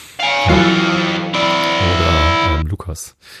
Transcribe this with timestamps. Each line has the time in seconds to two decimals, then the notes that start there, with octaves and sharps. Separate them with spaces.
0.20 F5 G#5
0.50 E3 F#3 F4 A4
1.34 E4 D5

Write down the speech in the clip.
Ja. Oder ähm, Lukas,